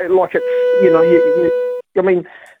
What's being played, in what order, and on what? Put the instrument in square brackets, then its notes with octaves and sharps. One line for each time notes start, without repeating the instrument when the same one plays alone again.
[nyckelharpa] B4